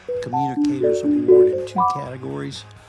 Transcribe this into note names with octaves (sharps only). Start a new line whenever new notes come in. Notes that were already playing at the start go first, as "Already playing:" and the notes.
B4
F#5 A5
D4
F#4 A4 D5
D4
F#4 A4 D5
C5
F#5 B5 D6